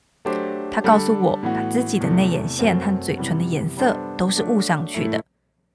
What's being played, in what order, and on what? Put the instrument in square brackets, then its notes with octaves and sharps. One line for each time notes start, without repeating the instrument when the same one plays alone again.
[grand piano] F#3 A3 D4 G4 C5
D3 G3 D4 A4
A2 E3 B3 F#4
E2 C3 E3 A3
F#2 F#3 A3 C4 F#4
C3 E3 G3 B3
G3 B3 D4 A4 C5
F#3 A3 D4
A2 E3 A3 E4 A4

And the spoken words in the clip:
他告诉我，他自己的内眼线和嘴唇的颜色都是雾上去的，